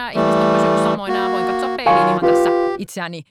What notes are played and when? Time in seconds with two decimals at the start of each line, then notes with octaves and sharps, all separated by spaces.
0.15 E3 G3 A3
1.08 A#3 F#4
1.86 D#3 F#3 F4 F5 G#5 C#6
2.22 F4 G4 B4